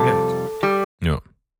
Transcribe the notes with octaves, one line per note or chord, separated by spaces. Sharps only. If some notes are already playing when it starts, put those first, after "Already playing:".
Already playing: F2 C3 G3 A4
G3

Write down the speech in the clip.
Geld. Ja.